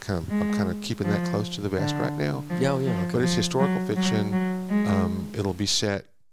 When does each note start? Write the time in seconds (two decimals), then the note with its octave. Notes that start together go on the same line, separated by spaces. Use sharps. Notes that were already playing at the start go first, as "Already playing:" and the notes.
0.30 G#3
1.03 F3
1.77 D3
2.50 F3
2.86 F3
3.23 F3
3.59 F#3
3.96 F#3
4.32 F#3
4.69 G#3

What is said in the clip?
kind of I'm kind of keeping that close to the vest right now. Yeah, oh, yeah. Okay. But it's historical fiction. Um, it'll be set.